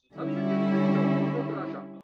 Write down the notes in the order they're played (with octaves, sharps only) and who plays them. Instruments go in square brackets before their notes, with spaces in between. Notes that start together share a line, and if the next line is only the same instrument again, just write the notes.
[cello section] D3 G3 C#4 E4